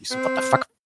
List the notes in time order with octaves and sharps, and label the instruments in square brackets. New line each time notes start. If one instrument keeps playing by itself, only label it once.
[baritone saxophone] C4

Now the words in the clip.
Ich so, what the fuck?